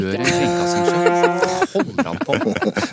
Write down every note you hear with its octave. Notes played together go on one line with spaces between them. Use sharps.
F3
F#3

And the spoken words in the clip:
gjør en kringkastingssjef? Holder han på med?